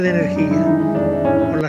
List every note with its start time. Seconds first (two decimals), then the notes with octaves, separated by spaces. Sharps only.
0.06 F#2 D4
0.21 F#2
0.36 G3 D#4
0.50 D#3 E4
0.65 E3 D#4
0.80 G#3
0.95 F2 D4
1.10 E3
1.24 A2 C#4
1.39 A2